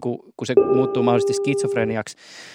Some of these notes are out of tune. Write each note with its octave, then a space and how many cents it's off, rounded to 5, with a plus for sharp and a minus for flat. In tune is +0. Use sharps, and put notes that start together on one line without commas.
G4 +30